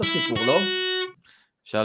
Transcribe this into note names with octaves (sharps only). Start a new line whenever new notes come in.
E4
F#4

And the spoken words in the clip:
הסיפור, לא? אפשר